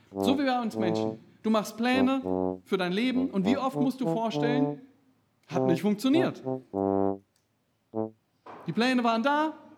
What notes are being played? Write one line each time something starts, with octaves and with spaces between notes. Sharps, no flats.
G2
A2
G2
F#2
F#2
G2
D3
E3
D3
C3
C3
C3
G2
A2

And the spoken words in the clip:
So wie bei uns Menschen. Du machst Pläne für dein Leben und wie oft musst du vorstellen, hat nicht funktioniert. Die Pläne waren da,